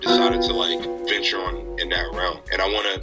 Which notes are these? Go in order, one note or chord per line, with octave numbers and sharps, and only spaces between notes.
B3 F4 F#4 B4 G5